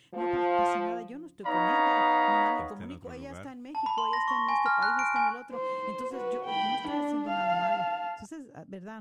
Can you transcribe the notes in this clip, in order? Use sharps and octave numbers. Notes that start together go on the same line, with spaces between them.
F3
B3 D#4 C#5 F5 A#5 B5
A5
B5
C6
A#6
C#6
G#5
F6
F#6
D7
G#5
C5
F#4 B4
G5 B5
D4
F5 A5